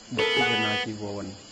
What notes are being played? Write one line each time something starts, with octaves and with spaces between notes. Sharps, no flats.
B3 A4 A#4
G#4 F#5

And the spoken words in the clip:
บทพิจารณาจีวร